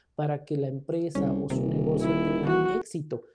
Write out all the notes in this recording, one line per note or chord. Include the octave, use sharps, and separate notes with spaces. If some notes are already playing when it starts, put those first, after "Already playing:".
C2 C#4
D#1 C3
E4
E3 F#4